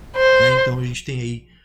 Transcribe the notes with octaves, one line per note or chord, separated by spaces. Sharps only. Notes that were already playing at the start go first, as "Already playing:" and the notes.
C5